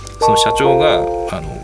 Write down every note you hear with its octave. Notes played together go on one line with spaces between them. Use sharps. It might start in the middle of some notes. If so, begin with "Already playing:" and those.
A#4 D#5 A5 C#6
F4 A4 C5 F5 A#5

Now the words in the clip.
その社長があの